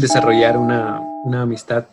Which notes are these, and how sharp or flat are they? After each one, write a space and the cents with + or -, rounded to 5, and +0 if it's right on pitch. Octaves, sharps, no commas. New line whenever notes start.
D#4 -30 E5 +0 G#5 -45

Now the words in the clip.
desarrollar una, una amistad